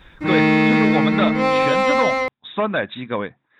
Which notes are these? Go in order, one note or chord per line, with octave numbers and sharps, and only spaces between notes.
D#3 A3
C4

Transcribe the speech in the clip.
各位就是我们的全自动酸奶机，各位，